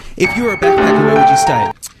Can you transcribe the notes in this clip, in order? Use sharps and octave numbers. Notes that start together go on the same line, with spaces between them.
C#7
G4
D2
A3
G5
A#5